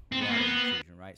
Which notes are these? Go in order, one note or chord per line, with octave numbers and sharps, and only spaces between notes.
C4
B3
A#3
B3